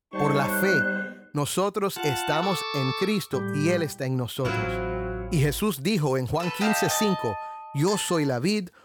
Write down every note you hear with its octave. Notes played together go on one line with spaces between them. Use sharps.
G3 D#4 C5 C#5 A5 C#6
B3 F#6
F4 F#5 A5
A4 C#6 D6 E6
A2 G3 G4
A1 F#3 C4 E4 F4
A4 B4
G4 A4 D#5 F5
D#5 A5
A5